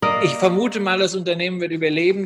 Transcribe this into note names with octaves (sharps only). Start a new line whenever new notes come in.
A#3 A#4 D5 D#5